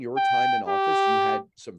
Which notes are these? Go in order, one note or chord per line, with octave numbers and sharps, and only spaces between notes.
G5
G4